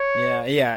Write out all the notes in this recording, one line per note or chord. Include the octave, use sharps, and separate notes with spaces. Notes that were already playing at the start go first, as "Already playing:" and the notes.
Already playing: C#5